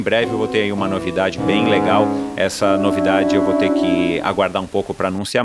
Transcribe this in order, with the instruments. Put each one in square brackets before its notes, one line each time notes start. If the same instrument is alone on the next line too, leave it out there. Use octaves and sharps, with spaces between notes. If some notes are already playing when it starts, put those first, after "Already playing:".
[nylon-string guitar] B3 C4 F#4
E3 E4
[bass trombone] G#2 [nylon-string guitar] D#3 E3 C#4
[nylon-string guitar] C#4
[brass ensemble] C#4 D4 E4 F#4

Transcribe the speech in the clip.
breve eu vou ter aí uma novidade bem legal. Essa novidade eu vou ter que aguardar um pouco para anunciar,